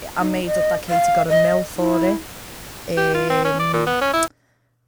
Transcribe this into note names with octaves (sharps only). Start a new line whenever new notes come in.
D#4
D#5
F5
D#5
E4
G4
F4
C4
C#4
D5
A#2
B3
C#4
E4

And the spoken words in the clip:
I made up that Katie got a mill for it. Um,